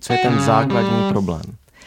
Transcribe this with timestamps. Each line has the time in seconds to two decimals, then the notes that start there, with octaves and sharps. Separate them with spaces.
0.10 F#4
0.26 C#3
0.70 G3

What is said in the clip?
Co je ten základní problém?